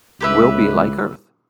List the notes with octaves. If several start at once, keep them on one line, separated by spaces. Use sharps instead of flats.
C#2 G4 B4 E5